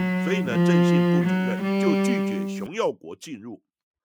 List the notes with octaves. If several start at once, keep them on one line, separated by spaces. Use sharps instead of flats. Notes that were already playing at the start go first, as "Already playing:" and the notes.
Already playing: F#3
F3
F#3
G3